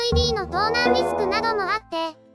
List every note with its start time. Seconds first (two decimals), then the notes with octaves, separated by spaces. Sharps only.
0.12 D#2
0.47 E2
0.85 B3 F4